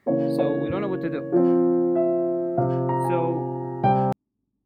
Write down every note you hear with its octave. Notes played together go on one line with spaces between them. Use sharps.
C#3 E3 A#3 C#5
C#5
F3 C4
E5
C3 F3 C4 F5
A#5
G#5
C3 G3 C4 G5